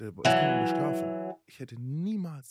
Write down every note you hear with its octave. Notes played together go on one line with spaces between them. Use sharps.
E3 F#3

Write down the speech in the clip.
der, es ging um Bestrafung ich hätte niemals